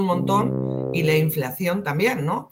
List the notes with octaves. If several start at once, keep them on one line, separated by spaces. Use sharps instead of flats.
C2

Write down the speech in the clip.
un montón y la inflación también, ¿no?